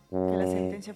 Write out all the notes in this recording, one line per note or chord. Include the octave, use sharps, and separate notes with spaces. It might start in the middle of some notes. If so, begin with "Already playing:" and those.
F#2